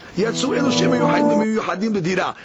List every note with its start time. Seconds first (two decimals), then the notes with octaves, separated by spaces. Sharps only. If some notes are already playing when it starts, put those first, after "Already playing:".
0.23 E3 B3
0.63 A#2
0.99 D4